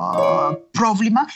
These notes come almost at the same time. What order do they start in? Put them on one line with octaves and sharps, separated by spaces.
D#4 C#5 D5 F4